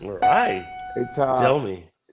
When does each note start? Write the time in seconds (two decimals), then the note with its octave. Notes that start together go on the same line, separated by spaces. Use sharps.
0.22 F#5